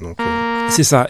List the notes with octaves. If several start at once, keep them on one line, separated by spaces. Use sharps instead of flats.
A#3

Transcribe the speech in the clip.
Donc, euh, C'est ça.